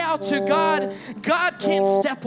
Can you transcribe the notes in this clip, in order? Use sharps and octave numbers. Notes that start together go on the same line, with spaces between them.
G3
G3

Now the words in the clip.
out to God, God can't step